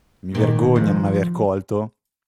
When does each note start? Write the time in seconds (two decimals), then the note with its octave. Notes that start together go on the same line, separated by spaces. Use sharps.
0.34 A#2 D#3
0.76 G#2 F3